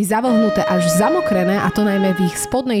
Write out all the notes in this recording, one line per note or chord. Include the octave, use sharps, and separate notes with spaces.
D#5
G#4